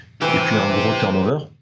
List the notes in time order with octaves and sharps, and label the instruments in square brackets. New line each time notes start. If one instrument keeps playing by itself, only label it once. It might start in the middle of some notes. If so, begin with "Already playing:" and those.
[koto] E3 [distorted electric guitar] G4 C5